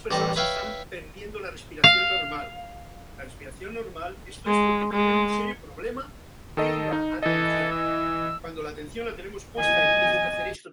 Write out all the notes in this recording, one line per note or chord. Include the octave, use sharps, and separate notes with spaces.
A1 G3 A5 A#5
B4 C#5 E5 F5 G5
F5
G#3
G#3
D#3 A4 D#5
D#4
E3 A4 D#5
E6
D#5 G#5